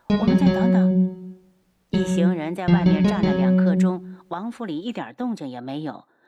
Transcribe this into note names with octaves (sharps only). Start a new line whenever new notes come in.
G#3
F#3
F#3
F#3
F3
F#3
G#3
F#3